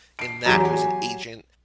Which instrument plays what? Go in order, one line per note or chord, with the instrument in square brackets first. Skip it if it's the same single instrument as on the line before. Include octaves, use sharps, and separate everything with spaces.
[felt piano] C7 D7
[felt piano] E2 A#5 [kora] F#3 G4
[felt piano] G#5